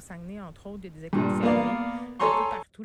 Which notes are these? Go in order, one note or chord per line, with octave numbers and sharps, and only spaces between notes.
G2 A#2
A#3 B3 A#4 D5 F5
A4 C#5 G#5 A#5 C6 C#6